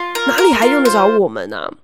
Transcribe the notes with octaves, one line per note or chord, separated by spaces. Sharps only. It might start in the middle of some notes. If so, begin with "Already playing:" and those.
Already playing: F4
A#4
A#4
F4
C5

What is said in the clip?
哪里还用得着我们啊？